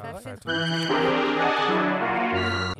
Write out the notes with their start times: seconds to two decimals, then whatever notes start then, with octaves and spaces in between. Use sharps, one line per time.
0.46 E3 F#6 G6
0.88 C4 D4 G4 G#4 A#4
1.36 G#4 D5 D#5 F#5 G#5 A5
1.67 F#3 D4 E4
2.00 A#3 F4 F#4
2.32 F#2 F6 B6